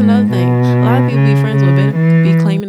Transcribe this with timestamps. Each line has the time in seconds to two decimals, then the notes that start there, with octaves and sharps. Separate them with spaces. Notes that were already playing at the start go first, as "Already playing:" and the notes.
Already playing: G#2
0.32 B2
1.12 C#3
1.53 C#3
1.94 E3